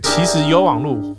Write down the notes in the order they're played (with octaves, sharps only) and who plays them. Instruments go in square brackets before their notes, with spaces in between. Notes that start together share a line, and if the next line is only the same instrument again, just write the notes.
[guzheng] D4 E4 G4 G#4 A#4